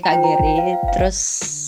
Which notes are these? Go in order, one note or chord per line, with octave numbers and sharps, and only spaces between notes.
A#5
F4 C5 G5
A#5
G5
G5
F5
F5
F5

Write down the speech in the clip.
kak Geri. Terus